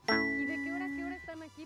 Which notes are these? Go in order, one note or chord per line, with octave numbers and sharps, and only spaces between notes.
A2 A3 C#4 B6